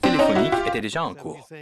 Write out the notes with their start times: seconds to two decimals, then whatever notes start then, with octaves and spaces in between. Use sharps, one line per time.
0.03 C4 D4
0.19 C#4 D#4
0.35 E4 F#4
0.52 F4 G4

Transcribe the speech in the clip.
téléphoniques étaient déjà en cours.